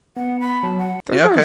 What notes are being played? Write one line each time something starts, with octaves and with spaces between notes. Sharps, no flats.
B3 F#5
B5
F#3 A5
F#5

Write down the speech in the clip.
That Yeah, okay.